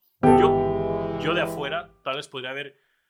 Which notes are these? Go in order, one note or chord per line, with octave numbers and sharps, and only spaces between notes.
G1 D#3 E3 G#3 B3 G4 A4